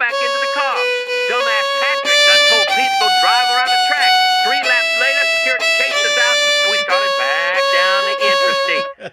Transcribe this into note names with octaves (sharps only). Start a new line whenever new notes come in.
C#5
B4
B4
C#5
D5
G5
F#5
F#5
F#5
E5
E5
D5
C#5
C#5
C#5